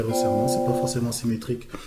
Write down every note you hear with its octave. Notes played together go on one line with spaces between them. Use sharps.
B3 F4 C5 D5 G5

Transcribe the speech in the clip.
resserrements. C'est pas forcément symétrique